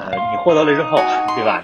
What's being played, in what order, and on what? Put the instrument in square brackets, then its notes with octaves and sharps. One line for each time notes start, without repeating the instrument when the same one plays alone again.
[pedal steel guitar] F5 C6
D#4
[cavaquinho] F#4 G#5
C6